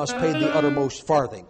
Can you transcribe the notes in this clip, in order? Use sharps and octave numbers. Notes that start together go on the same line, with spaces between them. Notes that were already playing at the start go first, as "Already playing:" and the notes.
B3
C4
D#4
C#4
D4